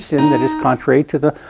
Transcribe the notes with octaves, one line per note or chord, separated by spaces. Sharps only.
D#4